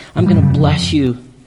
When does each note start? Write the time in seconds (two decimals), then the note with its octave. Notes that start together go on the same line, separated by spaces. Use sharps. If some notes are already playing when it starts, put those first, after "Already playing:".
0.18 A2
0.26 G3
0.34 F#2
0.42 C#3
0.50 F2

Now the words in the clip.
I'm going to bless you.